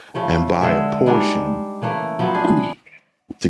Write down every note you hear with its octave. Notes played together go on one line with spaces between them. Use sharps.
C#3 F3 A3
D3 G#3 G#4 E5
G3 G#3 D4 D#4
C#3 E3 A3 A#3
F3 F#3 B3 C4
D4 G#4